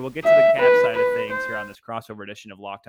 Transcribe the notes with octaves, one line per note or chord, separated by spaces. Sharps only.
E5
B4
B4
C5